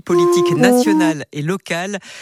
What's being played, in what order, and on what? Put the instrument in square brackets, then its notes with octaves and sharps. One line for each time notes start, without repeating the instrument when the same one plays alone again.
[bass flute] F4
B3
D#4